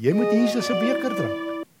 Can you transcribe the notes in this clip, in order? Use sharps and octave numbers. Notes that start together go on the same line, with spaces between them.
G#4 D#5
F#4
F#4 D5
E4
E4 D5